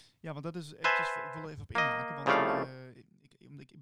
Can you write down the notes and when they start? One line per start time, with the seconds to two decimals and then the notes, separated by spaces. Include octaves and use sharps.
0.84 B4 C5 E5 G#5 A5
1.75 A#3 D#5
2.26 C2 C#3 F3 A3 D5 F5